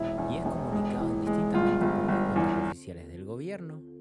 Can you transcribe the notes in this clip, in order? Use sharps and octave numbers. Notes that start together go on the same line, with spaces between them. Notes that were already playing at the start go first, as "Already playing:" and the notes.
Already playing: E1 E4
E2
E1
G#3
E3
G#3
G1 F4
G1
G1
E2